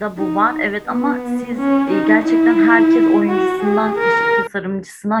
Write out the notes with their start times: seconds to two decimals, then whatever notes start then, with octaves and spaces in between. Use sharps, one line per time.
0.18 D#4
0.87 B3
1.56 C#4
1.91 D#4
2.25 E4
3.29 F#4
3.64 G#4
3.99 A#4